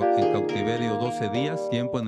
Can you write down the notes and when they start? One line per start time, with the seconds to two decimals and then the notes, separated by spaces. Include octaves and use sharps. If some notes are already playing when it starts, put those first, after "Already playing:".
Already playing: A#3 D4 F4 G4
0.21 D#3 G#4
0.49 A#3 A#4
0.77 A#3
1.05 A#3
1.34 G3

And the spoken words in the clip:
en cautiverio 12 días, tiempo en